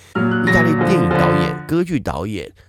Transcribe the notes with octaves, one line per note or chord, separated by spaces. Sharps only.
A#2 F#3 F6
F#6
A#2 F#3 A#6
D3 F3
D3 F3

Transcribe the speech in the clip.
意大利电影导演、歌剧导演、